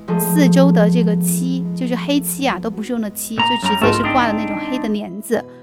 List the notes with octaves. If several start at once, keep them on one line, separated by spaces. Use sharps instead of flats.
F3 G#3 A3
A#2 A#5
F#2 G3 A#5
B1 G#2 A3 F4 A#4 A5
C4 D4 D#4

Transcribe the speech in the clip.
四周的这个漆，就是黑漆啊，都不是用的漆，就直接是挂的那种黑的帘子，